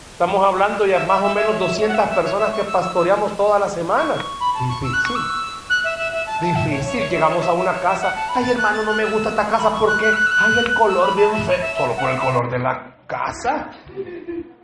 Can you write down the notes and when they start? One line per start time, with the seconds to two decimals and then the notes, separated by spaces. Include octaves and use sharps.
0.94 E5
1.07 E5
1.22 E5
1.36 E5
1.49 C#5
1.60 E5
1.80 C#5
1.88 F#5
1.94 E5
2.09 E5
2.23 C#5
2.38 E5
2.52 C#6
2.66 E6
2.80 E6
2.95 E6
3.96 C#6
4.40 B5
4.54 A5
4.68 C#6
4.83 E6
4.93 F#6
5.04 C#6
5.15 E6
5.69 F#6
5.84 E5
5.98 E5
6.13 E5
6.26 A5
6.42 A5
6.55 E5
6.71 C#5
6.85 C#5
6.99 C#5
7.13 E5
7.27 C#5
7.38 C#5
7.42 E5
7.57 E5
7.72 C#5
7.86 E5
8.01 F#5
8.15 A5
8.28 B5
8.43 A6
8.57 F#6
8.73 A6
8.87 F#6
9.01 E6
9.50 C#6
9.59 B5
9.72 C#6
9.87 F#6
10.01 F#6
10.12 E6
10.16 F#6
10.26 E6
10.31 F#6
10.88 E6
11.02 B5
11.17 A5
11.32 E5
11.46 C#5
11.61 E5
11.75 E5
11.97 F#5
12.04 E5
12.19 E5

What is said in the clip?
Estamos hablando de más o menos 200 personas que pastoreamos toda la semana. Difícil. Difícil. Llegamos a una casa. Ay, hermano, no me gusta esta casa porque hay el color bien feo. Solo por el color de la casa.